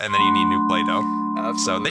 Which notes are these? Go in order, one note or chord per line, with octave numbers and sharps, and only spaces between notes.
C6
F#3 A3 D4 F#4 B5